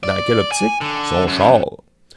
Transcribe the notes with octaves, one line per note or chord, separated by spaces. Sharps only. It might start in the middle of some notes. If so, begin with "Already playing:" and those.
D5
G#5
D3
F#2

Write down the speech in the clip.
Dans quelle optique? Son char.